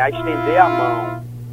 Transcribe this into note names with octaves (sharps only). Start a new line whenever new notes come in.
E4 F4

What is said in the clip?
a estender a mão.